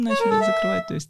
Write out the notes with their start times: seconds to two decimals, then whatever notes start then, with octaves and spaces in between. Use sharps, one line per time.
0.10 C#5
0.20 A#4
0.31 A4
0.41 E5